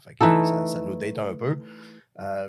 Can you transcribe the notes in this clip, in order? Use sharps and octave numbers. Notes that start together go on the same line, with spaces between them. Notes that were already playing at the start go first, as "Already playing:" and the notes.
E3 A3 D#4 A4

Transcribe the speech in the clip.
Fait que ça, nous date un peu. Tu